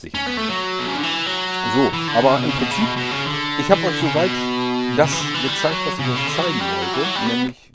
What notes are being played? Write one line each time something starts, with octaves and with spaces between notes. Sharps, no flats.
C#4
B3
A3
F#3
B2
C#3
D3
E3
F#3
E3
D3
C#3
B2
C#3
B2
C#3
B2
B2
C#3
D3
E3
D3
C#3
B2
C#3
E3
D3
E3
G3
E3
F#3
C#3
B2
C#3
D3
F#3
G3
F#3
E3
F#3
G3
B3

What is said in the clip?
sichern will. So, aber im Prinzip, ich habe euch soweit das gezeigt, was ich euch zeigen wollte, nämlich